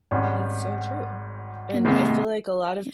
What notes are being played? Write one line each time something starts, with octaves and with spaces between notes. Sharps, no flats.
G#1 G#2 G3 C#4
C2 C3 D#3 G#3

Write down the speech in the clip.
It's so true. And And I feel like a lot of yeah.